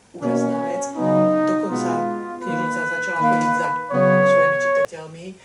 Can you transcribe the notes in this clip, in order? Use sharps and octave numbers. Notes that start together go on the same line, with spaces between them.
B2 A#3 C#4
C#3 F#3 B3 D#4
B2 G#3 B3 F4
D#3 A#3 B4
D#3 A#3
C#3 F#3 B3 C#5